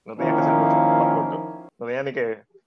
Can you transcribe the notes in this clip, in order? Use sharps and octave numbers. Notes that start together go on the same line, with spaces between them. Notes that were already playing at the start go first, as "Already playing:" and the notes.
D#3 F3 A#3 C#4 E4